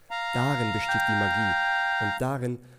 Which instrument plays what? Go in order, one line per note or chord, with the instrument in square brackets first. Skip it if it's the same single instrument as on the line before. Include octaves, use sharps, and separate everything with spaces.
[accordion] F5 A#5
[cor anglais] G5